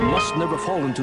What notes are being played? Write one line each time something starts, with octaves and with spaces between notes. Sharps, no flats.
G#3
D#5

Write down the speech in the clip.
It must never fall into